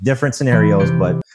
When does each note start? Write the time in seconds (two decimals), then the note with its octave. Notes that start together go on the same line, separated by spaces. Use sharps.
0.52 E3
0.80 C3 G4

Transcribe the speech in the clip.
Different scenarios, but